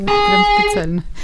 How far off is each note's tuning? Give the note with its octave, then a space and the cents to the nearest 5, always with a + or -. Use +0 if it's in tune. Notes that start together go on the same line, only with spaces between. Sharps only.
G#4 -10